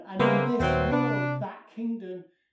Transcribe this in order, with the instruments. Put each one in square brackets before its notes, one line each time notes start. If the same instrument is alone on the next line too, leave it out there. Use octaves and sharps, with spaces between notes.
[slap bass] C#3 [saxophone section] G#3 A#3 [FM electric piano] B3 C5 E5
[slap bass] D#2 A#2 [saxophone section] D#3 F#3 C4
[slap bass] C3 [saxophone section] D4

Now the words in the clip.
And in this world, that kingdom